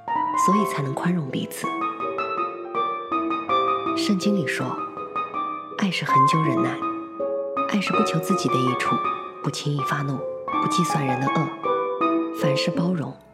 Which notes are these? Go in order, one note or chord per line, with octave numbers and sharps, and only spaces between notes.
A#5
D#4 B5
C6
G4 C5 C#6
C#6
E4
G#4 B4
E4 C#6
D#6
G4 A#4 C#5 D#6
E6
F4 D#6
A#4 C#5 D6
E4 D#6
D#6
G4 C5 D6
D#6
E4 D#6
G4 C5
D#4 E6
D#6
G#4 B4 D#6
D#6
D#4 D6
G#4 B4
C#4 C6
C#6
E4 G#4 C#5
D#6
E4 D#6
G#4 C#5
C#4 D#6
E6
F#4 A#4 C#5 D#6
F4 D#6
D6
G#4 C#5 C#6
D6
F#4 D#6
B4
F#4 D6
A4 C5
C#6
D#4 D6
D6
G#4 C#5 G#5
G#5
E4 C#6
G4 B4 D6
E4 D#6
A4 C5
C#4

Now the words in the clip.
所以才能宽容彼此。圣经里说，爱是恒久忍耐，爱是不求自己的益处。不轻易发怒，不计算人的恶，凡事包容，